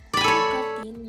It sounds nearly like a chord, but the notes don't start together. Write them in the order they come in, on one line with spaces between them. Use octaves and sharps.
D5 B5 G#5 A4 C#5